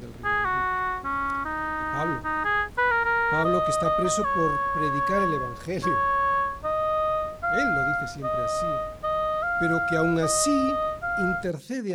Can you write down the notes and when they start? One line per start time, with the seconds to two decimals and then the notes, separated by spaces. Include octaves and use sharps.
0.25 G#4
0.45 F#4
1.04 C#4
1.45 D#4
2.24 D#4
2.44 G#4
2.78 B4
2.91 A#4
3.05 A#4
3.45 D#5
3.84 D#5
4.04 D#5
4.24 C#5
5.84 C#5
6.64 D#5
7.43 F5
8.23 D#5
9.04 D#5
9.43 F5
10.23 D#5
11.03 F5